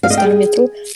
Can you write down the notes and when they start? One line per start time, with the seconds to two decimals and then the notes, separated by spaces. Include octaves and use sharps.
0.03 F5
0.10 D#5
0.17 G5
0.25 G#4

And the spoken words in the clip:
Você tá no metrô,